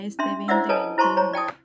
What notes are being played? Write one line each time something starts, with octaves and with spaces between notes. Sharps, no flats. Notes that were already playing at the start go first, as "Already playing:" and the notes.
C#4 D4 E5 C6
E4 C5 D5 E5 F#5 E6
A4 B4 C#5 D#5 G#5 A5
E4 C5 A5 A#5 C6 C#6
C5 C#5 A#5
D5 G5 A5 D#6